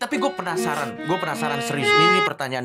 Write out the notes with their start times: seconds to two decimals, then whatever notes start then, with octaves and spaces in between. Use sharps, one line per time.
0.12 F#4
0.57 A#3
0.97 D#4
1.36 A#3
1.82 G#4